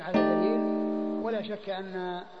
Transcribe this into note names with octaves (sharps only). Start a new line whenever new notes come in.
A3 D#4 G4 D5